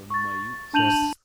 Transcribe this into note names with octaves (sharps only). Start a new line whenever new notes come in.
C#6 A6
D4 A5 G6 D#7 F7 F#7